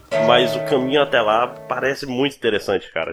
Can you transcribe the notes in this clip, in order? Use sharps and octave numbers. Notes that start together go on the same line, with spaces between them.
D#3 F#3 A3 C#4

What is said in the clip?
mas o caminho até lá parece muito interessante, cara.